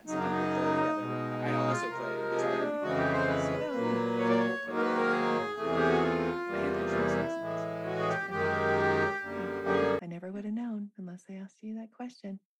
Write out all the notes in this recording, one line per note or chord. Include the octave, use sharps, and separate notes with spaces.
F#2 C#3 F#3 D#4
D4
D#4
B2 G#3
D#4
F4
C3 F3 G#3 A#4
G#4
D#4
D4
F2 C#3 E3 G#3 F#4
G4
C5
B4
A#2 F#3 A#3
C#5
D5
C#5
G#2 D#3 F#3 A#3
A#4
B4
A#4
G#4
E2 C3 E3 A3
G4
F#4
F4
E2 C3 E3 G3 A#3
E4
A2 E3 G#3
F#4
G#4
G4
F#2 D#3 G#3 G4
F#2 D3 G3 A#3
G#4